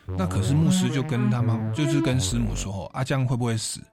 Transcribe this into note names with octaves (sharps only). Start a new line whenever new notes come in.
F#2
F#3
D#3
G#3
A2
E4
F#2
F#1